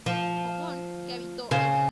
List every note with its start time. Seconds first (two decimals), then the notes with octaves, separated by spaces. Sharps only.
0.06 F3
1.51 C#3 C5